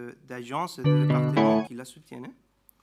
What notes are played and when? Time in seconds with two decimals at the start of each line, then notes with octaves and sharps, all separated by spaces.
0.84 D3 D4 B4
1.10 B2
1.37 A2 A3 E4 C#5 F#5 G#5